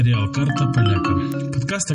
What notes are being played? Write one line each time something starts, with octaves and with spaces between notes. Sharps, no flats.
C#4
C#3
A#3 D4
F3
C#4 E4
F3 F4
E4
D4
C#3 C#4 E4
C#3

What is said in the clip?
«Реал Карта Поляка». Подкаста,